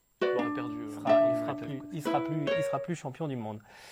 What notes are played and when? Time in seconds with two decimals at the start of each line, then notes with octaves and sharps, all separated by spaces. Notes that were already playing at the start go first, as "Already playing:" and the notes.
0.21 F#4 B4 D5
0.39 D4
1.07 D4 E5
2.05 E4 B4
2.47 A#4 C#5